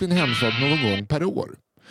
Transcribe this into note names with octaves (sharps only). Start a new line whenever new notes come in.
G#3
E3
A#3
A#2
C4